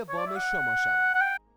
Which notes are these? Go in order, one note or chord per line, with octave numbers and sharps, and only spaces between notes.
C#5
D5
E5
F#5
F#5
G5